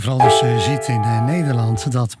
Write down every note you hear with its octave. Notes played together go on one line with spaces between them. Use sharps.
G4 A4 E5 F5 G5 G#5